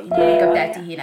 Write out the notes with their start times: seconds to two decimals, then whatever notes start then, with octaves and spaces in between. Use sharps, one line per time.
0.11 E5
0.14 F5
0.17 F4
0.20 B4